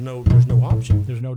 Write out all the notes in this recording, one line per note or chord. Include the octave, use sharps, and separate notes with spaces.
A2
B2
B2
A2
G#2